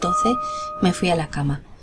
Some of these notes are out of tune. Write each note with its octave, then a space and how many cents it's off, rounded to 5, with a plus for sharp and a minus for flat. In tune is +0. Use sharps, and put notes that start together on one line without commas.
D#5 -40 D#6 +0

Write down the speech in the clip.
doce, me fui a la cama.